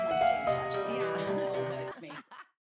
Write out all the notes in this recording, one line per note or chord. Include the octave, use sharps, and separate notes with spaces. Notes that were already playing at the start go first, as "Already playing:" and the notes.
Already playing: A#3 E5
F#5
G#4 F5
C3 D#5
G3
E3
C3
C3